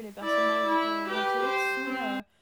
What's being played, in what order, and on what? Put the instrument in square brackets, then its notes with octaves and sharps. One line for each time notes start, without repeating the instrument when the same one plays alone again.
[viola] E4 D5
E4
G4 B4
C5
C4